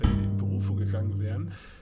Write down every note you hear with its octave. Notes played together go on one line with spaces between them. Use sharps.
G2 D#3